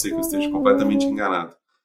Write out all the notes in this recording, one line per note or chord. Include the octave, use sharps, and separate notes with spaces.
E4
D4
D4
C4
C#4
C#4